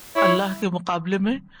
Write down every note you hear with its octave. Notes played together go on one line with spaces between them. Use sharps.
E4 C#5